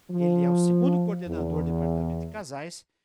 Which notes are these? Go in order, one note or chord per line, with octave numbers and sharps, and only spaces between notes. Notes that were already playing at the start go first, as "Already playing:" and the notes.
F3
E2